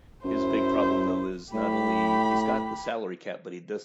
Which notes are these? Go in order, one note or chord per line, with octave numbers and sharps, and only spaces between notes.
F#2 E4 C5
A2 G4 B5